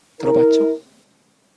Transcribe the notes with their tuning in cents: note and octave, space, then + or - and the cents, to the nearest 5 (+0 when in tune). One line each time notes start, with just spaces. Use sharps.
E4 -45 A#4 +0